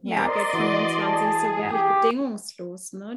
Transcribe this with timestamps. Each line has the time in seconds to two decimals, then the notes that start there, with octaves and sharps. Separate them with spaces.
0.17 A#4 C5 D5 D#5 C6
0.53 E3 F#4
0.99 G#4 A5
1.72 G4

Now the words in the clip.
Ja, Gate 25 ist ja wirklich ja. bedingungslos, ne?